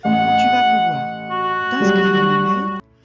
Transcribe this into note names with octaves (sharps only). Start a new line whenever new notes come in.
A1 F#5
F#4
F#3 G3